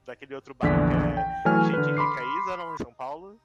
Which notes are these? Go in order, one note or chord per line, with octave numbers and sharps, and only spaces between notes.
A#1 E2 D3 D5 B6
G5
E3 F#3 A3 C#5 G#5 F6
D3 B4
B5 C6 D6 C7